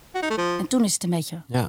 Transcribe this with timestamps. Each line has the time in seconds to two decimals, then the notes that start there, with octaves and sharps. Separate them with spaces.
0.15 F#4
0.22 D#4
0.30 A3
0.38 F3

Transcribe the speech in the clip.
En toen is het een beetje Ja.